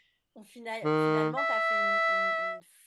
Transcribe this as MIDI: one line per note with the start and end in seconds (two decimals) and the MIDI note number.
0.84 1.28 51
1.37 2.55 76